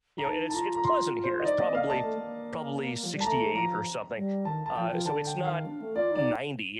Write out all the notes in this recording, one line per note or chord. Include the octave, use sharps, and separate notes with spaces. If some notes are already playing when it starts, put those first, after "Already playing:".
A#5
D#4 A5
A5
F4 A#5
A#5
C6
C5
D#5
D#4 D5
A#3 D#5
C4
A#3 F5
A#3 A5
A3
A#3
F3
G3
A5
A3 A#5
F3 A#5
G3
D#3 A5
A5
F3 G5
F3
D3 A5
G5
D#3
F5
D4
A3
F4 D5
D#4 D5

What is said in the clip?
You know, and it's it's pleasant here. It's probably probably 68 or something. Uh, so it's not 90.